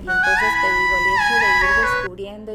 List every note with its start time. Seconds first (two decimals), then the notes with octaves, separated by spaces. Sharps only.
0.08 F#5
0.23 G#5
0.40 B5
0.55 B5
1.19 G#5
1.41 B5
1.62 C#5
1.83 B4